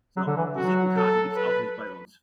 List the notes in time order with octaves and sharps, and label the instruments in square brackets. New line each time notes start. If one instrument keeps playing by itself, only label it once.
[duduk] F#3
D3
E3
[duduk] F#3 [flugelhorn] F#4
[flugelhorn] A4
B4